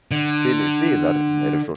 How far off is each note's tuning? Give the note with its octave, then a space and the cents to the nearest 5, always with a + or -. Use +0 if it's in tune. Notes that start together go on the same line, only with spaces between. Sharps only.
D3 +25